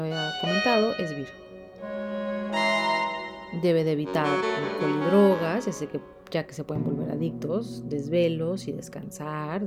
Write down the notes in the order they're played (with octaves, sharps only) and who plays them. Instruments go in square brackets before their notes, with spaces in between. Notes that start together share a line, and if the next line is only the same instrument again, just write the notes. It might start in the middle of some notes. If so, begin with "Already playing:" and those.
[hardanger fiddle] F#5
D#5
[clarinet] G#3 [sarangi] C#5
[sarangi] E3 [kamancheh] A#5 C6
[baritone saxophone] F#2
F#3
A3
G2
F#3
C#4
G#2
[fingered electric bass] B2 E3 A#3 B3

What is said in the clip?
había comentado, es Virgo. Debe de evitar alcohol y drogas, ya, que, ya que se pueden volver adictos, desvelos y descansar,